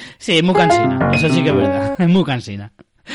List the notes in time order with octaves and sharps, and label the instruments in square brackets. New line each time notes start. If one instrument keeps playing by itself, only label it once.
[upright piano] G#4
F4
C3
F#1
D#7
C3
G2
C#4